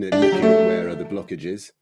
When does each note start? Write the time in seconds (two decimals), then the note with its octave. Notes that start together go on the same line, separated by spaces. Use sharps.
0.12 D4
0.22 G4
0.32 F#3
0.42 A3